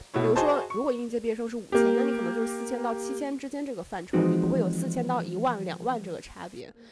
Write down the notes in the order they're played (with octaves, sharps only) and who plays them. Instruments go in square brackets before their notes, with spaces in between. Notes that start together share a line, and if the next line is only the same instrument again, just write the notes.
[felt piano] B2 A3 E4 C#5
F#4 G#4 C5 D#5 A5
C#6
[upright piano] A#3 G4
[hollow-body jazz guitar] E3 F3 G#3 C4 D#4 F#4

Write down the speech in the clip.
比如说，如果应届毕业生是五千，那你可能就是四千到七千之间这个范畴，你不会有四千到一万、两万这个。差别，